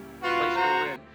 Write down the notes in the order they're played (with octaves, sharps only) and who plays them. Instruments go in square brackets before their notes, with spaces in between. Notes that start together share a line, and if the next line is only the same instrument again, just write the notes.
[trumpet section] F4 F#4 B4
F#4 C5 A#5